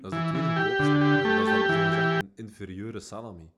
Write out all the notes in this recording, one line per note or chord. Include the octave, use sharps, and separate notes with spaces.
E3
E3
G4
D3
G4
A3
G4
E3
G4